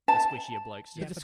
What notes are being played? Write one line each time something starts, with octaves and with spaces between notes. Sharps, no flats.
A5